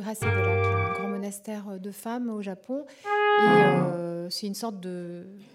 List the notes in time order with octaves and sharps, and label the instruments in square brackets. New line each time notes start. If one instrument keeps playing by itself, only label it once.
[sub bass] G2 [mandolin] A#3 A#4 F6 [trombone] G4 [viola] D6
[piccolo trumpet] G#4
[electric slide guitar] D3 F3 B3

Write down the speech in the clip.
Hasedela, qui est un grand monastère de femmes au Japon. Et euh, c'est une sorte de.